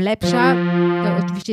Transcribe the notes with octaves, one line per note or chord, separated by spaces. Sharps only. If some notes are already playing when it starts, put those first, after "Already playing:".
F3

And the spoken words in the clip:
lepsza, to oczywiście